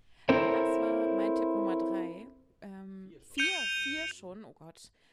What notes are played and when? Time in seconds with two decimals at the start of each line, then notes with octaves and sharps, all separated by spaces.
0.29 C4 E4 A4 A#4 C5 C#5
3.38 G6 C#7 D#7 F7 G7